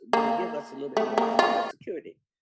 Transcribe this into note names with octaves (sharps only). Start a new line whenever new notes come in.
A#3
A3
A#3
F4